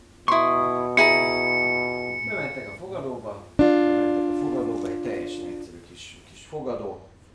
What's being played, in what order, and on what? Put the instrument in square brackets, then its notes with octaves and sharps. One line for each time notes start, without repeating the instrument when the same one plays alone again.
[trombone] B2 [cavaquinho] E4 C6 [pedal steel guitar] C#6 D#6
[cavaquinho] E4 G#4 A#5 [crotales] C#7
[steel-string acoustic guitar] D4 F4